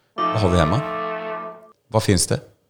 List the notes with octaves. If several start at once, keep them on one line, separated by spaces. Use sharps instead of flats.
F3 A3 D#4 F4 D6